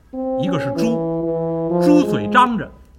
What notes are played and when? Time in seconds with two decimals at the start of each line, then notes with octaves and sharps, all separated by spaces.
0.13 C4
0.45 C#4
0.76 E3
1.23 E3
1.70 F3
2.03 G#3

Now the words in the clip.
一个是猪，猪嘴张着。